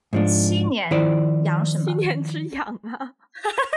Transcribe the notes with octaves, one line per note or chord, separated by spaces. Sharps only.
G#2 F3 D4
D#3 F3 E4 C5 D5